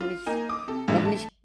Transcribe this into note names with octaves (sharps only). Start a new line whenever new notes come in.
F4
A#3 D#4 G#5
D6 D#6
C3 A4
A1 G#2 D3 E3 G3
A3 A5